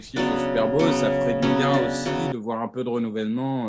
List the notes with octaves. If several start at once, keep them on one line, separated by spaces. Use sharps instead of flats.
C#3 F#3 B3 D4
C#3 F#3 B3
C#3 F#3 B3 C#4
D4
C#3 F#3 B3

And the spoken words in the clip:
Chiefs au Super Bowl, ça ferait du bien aussi de voir un peu de renouvellement